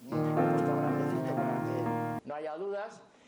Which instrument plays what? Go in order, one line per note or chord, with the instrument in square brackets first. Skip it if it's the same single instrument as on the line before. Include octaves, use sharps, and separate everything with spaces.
[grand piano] A#2 [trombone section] D#3
[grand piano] F3 C4 F4 A4
[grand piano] A#2 [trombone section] D3
[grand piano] F3 C4 F4 A4
[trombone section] C3 [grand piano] D#3
[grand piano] A#3 F4
[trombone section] A#2 [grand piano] D#3
[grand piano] A#3 F4